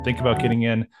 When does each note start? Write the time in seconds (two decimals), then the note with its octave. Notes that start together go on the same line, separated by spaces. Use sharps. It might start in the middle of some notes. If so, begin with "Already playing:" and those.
Already playing: E2 C#3 A5
0.19 E5
0.31 D3 F#3 F#5